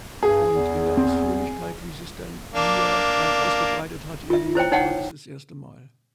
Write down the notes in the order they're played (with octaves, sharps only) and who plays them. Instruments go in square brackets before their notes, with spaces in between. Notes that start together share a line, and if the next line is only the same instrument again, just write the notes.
[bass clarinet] G2 [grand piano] G#4
[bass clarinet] E2
[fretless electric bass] C4
[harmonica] A#3 D4
[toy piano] F4 E5
E4 C5 C#5 G5
D#4 C#5 F#5 G5